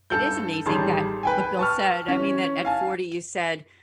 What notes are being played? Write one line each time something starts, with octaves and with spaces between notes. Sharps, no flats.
G2 A4 G6
A1 D#3 G3 G#4 A5 C6
B4 G5 G#5
A5 C#6 F6
E3 C#4
F5 G#5 A5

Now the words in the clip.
it is amazing that what Bill said. I mean, that at forty you said